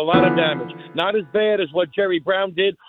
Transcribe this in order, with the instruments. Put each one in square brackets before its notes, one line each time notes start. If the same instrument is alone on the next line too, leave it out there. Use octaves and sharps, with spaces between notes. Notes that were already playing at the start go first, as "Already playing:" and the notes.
[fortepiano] D3 E3 F3 B3